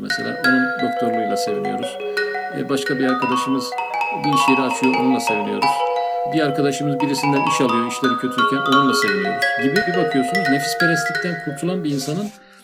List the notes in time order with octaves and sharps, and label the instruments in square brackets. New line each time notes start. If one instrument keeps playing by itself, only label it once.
[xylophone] F5 F#6 A#6
B4
F5 F6 G#6
B4
F5
B4
F5
B4
G#4
F#5
C#5
G#4
G#4 F#6 A#6
F#5
C#5
G#4
B4 F#6 A#6
F#5
D#6 F#6
D#5 B5
A#5 C#6
B4
B4
F#5
A#5
D#5 G#5
A#5
B4
A#4 G#5
C#6
F5 B5
A#5
C#5
A#5
A#4
A#5
A#4 G#5
F5
C#5 A#5
A#4
F5 G#5 B5
B4
F5
B4
F5
B4
F5
B4
B4 A#5
F#5 A#5
G#5 B5
D#5 B5
A#5 C#6
B4
B4 B5 D#6
F#5
D#5 D#6 F#6
B4
G#4 C#6 F6
F5
D#6
C#5 C#6 F6
G#4
B6
G#4 F#6 A#6
F5
C#5 G#6 B6
G#4
F5 F#6 A#6
A#4
F5
A#4
B6
F5 F#6 A#6
A#4
F5 F6 G#6
A#4
B6
G#4 F#6 A#6
F5
C#5
G#4
G#4
F5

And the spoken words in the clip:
mesela. Onun doktorluğuyla seviniyoruz. Ee, başka bir arkadaşımız bir iş yeri açıyor, onunla seviniyoruz. Bir arkadaşımız birisinden iş alıyor, işleri kötüyken onunla seviniyoruz gibi. Bir bakıyorsunuz nefisperestlikten kurtulan bir insanın